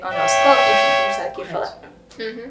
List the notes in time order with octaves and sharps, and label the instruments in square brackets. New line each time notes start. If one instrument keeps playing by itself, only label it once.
[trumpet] C#5 [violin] E5 G5